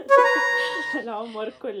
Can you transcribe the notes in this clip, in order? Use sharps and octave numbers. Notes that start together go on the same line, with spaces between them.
C#5
B4
A#5